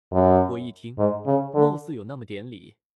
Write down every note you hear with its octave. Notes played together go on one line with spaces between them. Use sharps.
F#2
G#2
C#3
D3